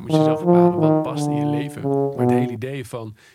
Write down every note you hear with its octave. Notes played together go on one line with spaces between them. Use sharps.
D#3
F3
D#3
D3
C#3
B2